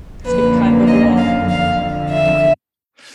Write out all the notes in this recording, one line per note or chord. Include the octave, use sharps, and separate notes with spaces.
F#2 D3 F3 A#3 B4
D#5
F5
F2 D3 F3 F5
E5